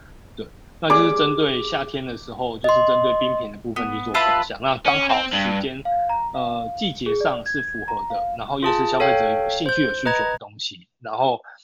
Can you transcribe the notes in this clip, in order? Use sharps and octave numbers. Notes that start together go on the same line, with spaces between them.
G4 G#4 D5 D6
D#5 C6
B3
E4 F4 B4 A5
C#4
C4
G2
F5
A#5
F5
G#4
D5
G#6
A#5
F5
F4 G#4 A5
A4 C#5 F5 G5
C5 G6
B4 D#5 A#5 G#6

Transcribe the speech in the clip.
对，那就是针对夏天的时候，就是针对冰品的部分去做分享。那刚好时间，呃，季节上是符合的，然后又是消费者有兴趣、有需求的东西，然后